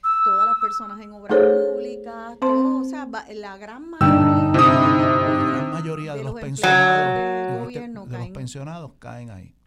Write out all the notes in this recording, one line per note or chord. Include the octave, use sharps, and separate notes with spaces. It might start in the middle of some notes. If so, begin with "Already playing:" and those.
E6
A3 D#4 G#4 A4 C5 C#5
C4 C5 C6
G2 A#2 D3 D4 D#4 G5 E6
C3 E4 D#6
F#3